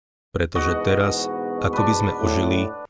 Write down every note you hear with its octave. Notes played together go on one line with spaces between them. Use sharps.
E2 G#2 B2 F#4 D#5
D4 B4
A2